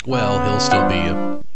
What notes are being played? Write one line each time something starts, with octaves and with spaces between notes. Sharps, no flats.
C#3 B3
F3 G3 D4 C5 F#5